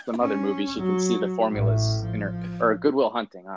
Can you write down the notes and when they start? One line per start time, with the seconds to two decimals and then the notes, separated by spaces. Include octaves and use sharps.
0.21 C#4
0.78 F#3
1.51 A1 A2
2.02 F3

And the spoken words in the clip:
some other movie she can see the formulas in her or Good Will Hunting I